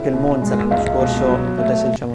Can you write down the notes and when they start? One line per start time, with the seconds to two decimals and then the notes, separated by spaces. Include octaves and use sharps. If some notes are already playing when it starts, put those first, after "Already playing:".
Already playing: E4
0.13 B2
0.42 G#3
0.71 C#2 D#5 F5
1.00 B2
1.28 F#3
1.58 A3